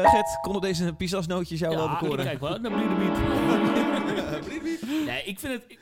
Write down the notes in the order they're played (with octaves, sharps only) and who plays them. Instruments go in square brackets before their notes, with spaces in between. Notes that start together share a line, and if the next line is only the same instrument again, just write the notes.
[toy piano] E5 G#5 A#5
[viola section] G#3 A#3 C#4 D4 E4